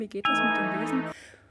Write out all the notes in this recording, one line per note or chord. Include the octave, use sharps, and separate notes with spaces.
E3 A3 D#4 G#5 E6 F7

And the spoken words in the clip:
Wie geht das mit dem Lesen?